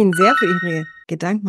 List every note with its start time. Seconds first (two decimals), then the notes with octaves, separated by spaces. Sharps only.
0.13 F#6
0.21 E6
0.29 F#6
0.37 A#6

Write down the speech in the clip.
Ihnen sehr für Ihre Gedanken